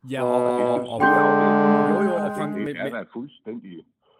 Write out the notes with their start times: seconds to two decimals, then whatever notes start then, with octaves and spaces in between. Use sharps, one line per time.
0.18 B2
1.00 D3 G#3 G5 C6 G6